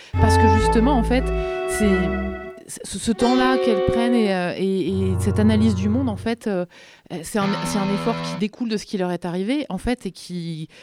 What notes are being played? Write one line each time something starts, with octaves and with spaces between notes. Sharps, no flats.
F2 A4
A1
F#4 E5
C2
C4 F#4 G4
F#2 A#2
E2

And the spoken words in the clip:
parce que justement en fait c'est ce, temps-là qu'elles prennent et, euh, et- et cette analyse du monde, en fait, euh, c'est un, effort qui découle de ce qui leur est arrivé, en fait, et qui,